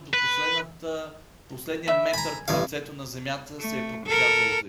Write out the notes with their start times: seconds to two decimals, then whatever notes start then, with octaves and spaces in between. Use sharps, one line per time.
0.14 B4
1.87 E5 B5
2.14 G#5 A#5 B5
2.48 A1 G2 F5
3.59 A3
4.06 A4 A#4